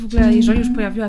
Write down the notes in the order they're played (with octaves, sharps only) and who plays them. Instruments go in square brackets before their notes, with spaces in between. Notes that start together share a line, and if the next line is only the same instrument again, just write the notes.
[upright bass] A#3
B3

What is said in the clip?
w ogóle, jeżeli już mhm. pojawiła,